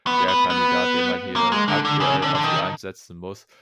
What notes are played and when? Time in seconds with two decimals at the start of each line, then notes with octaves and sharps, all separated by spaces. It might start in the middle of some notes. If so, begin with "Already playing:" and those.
0.07 B3
0.28 B3
0.50 B3
1.36 A#3
1.52 G#3
1.68 D3
1.85 D3
2.00 C#3
2.22 D3
2.35 D3
2.44 D#3